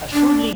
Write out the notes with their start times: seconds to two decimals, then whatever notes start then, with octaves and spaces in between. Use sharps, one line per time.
0.13 D4